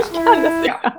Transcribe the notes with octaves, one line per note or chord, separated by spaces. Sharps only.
E4